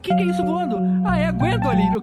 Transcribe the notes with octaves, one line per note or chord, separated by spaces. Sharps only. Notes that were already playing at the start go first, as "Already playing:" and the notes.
F#3 F5
F#3
F#3
B1
A#2 G5
A5
F#3